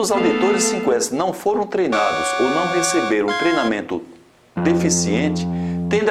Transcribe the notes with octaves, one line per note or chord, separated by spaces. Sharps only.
A3 B3 A4 F5
C#5 F#5 D6
F5 C6 G#6
F2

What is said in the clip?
os auditores 5S não foram treinados ou não receberam treinamento deficiente, tende